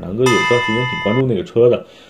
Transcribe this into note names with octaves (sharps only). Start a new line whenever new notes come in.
A5 B5 D#6 A6 C7 F#7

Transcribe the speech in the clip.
南哥有段时间挺关注那个车的。